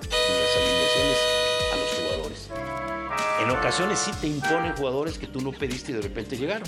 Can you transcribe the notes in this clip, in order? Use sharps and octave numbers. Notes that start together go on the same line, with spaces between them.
B4 D#5
E4 C#5
G3 G#3 D#4 D#5 E5 D6
E4 F4 A4 C#5 D5 F#5
A3 A#3 G4 G5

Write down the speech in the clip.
en las alineaciones a los jugadores. En ocasiones sí te imponen jugadores que tú no pediste y de repente llegaron.